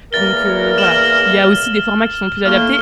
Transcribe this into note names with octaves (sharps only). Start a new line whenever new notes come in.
E2 A#3 A#4 A6 G7
F6 E7 F#7
A2 A3 A#3 F6